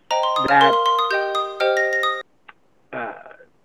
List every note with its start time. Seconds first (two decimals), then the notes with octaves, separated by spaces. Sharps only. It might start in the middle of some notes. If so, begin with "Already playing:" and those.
0.11 C5 D#5 G5 A#5
0.23 C6
0.36 D#6
0.48 F6
0.61 A#4 F5 C6
0.73 C6
0.86 C6
0.99 D#6
1.10 G4 D#5 G5 G6
1.35 D#6
1.60 G4 C5 D#5 G5 F6
1.77 A#6
1.93 A#6
2.03 D#6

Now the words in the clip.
that uh,